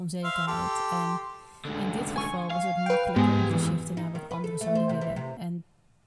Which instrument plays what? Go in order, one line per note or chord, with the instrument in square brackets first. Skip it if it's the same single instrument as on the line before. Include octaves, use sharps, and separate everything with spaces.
[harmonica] C5 E5 F5
G4 A4 C6
[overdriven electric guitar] C#2 D3
[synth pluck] G#5 C#6
[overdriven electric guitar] F5
[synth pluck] B4 G5
[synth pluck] G#2 G#3 B3 [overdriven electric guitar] G4 G#5
[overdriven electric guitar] F2 E3
[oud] D#4
D#3
B4
A4
A3
C5
C3
E3
C3